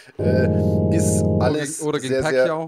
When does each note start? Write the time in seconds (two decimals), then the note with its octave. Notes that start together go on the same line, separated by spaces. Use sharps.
0.19 F#2 A2 D#3 F3 G3 G#3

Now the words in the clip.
Äh, ist alles oder gegen, oder gegen sehr, Pacquiao.